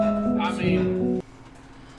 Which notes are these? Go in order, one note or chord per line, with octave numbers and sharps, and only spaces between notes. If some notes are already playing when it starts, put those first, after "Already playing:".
Already playing: G#3 E5
B3
F#3
B3